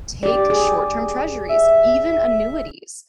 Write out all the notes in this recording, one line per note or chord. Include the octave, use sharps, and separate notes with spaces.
G4 D5
G#4
E5